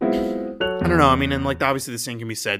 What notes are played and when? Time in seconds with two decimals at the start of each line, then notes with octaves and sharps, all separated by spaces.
0.01 F#3 G#3 B3 C4 E4 F4
0.60 F#3 A4 C#5 F#6 F7
0.81 E2